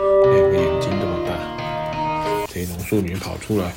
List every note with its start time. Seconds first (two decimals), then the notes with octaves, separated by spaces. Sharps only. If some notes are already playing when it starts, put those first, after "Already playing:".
Already playing: G3
0.24 C3
0.58 D#3
0.91 F4
1.25 A#3
1.58 D#3
1.93 D#4
2.26 G#3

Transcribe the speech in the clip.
两个眼睛这么大，从榕树里面跑出来。